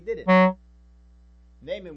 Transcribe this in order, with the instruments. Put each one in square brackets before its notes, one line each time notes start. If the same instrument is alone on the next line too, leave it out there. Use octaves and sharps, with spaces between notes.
[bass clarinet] F#3